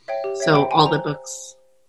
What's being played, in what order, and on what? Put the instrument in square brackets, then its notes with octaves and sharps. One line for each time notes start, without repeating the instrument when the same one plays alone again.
[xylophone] C#5 E5 G5
G4
C#5 E5 G5
C5 G5
G5 G#5
C5 A#5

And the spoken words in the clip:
So all the books.